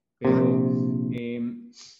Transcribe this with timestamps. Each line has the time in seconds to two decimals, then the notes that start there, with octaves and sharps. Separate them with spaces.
0.25 A#1 C3